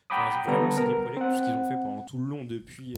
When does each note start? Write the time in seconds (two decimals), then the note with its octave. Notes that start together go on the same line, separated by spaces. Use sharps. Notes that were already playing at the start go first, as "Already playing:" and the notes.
0.10 F#5 G5 A#5 B5 D6 D#6
0.47 D3 G3 B3 A4 A#5
0.78 A#4
1.17 C4 F#5